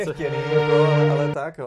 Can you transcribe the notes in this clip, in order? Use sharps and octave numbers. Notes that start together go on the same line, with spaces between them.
D3 A#4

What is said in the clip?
úplně chtěný, jako, ale, ale tak, jo.